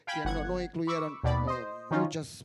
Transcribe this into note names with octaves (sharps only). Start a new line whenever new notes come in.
F5 G5 G#5 B5 G#6 B6
G1 F#5 G#6
B5 C#6 D6 E6
D#2 B2 D5 B5
C5 D#5
D#3 F3 C#4 D#4 F4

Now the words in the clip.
que no, no, incluyeron uh, muchas